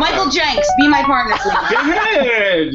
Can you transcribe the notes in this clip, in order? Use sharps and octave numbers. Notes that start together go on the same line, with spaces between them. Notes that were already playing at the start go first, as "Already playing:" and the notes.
D5
F#5
F#6
A#5
C#6